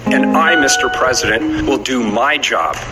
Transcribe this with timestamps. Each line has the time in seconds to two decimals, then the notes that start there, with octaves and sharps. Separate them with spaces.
0.06 G#3 C4
0.29 A#4
0.47 F#5
1.38 D#4